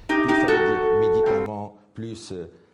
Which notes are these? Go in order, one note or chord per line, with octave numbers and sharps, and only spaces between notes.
D#4 G4
D#4 G4
F#4 A4
A#2 G3 C4